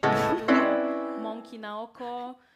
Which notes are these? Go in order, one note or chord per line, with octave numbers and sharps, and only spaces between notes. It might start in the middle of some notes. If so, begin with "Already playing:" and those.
A2 C#3 G#3 A3 B3 E4
C4 C#4 E4 B4 D5